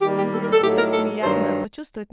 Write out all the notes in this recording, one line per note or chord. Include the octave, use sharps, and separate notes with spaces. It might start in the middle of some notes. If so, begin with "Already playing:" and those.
D#3 G3 A#3 G4
G4
A4
A#4
A4
A2 F#3 A3 D#4 G4
A#4
A4
G2 D#3 F#3 C5